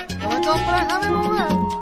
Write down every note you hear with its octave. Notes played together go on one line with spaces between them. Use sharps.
D#4 G#5
F4
F#4
F4
D#4
F4
G#4 A#5